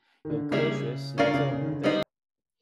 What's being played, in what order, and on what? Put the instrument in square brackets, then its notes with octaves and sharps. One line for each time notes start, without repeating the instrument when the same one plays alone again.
[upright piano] D#3
D3
[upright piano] C#3 [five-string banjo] G3 A#3 C#4 E4 G#4
[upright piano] D3 [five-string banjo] C#4 F4 A#4 D5 F5
[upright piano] C#3
C#3
D#3
D3
[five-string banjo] G3 B3 D#4 G#4 C5